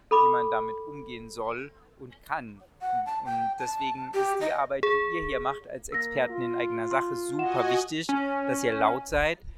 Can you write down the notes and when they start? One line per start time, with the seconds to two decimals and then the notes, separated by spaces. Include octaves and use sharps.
0.11 A4 B5 D6
2.81 F#5
3.06 A5
3.26 G5
3.59 A5
4.14 G4
4.41 D#5
4.83 G#4
5.92 A#3 E6 A#6
6.30 F4
6.91 C6
7.39 F#4 D#5 F#5 G#5 E7
8.09 C#4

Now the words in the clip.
wie man damit umgehen soll und kann. Und, und, deswegen ist die Arbeit, die ihr hier macht als Experten in eigener Sache, super wichtig, dass ihr laut seid,